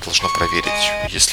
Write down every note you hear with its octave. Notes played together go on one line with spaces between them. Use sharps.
C#6
G#3 D#5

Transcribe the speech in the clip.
должно проверить, есть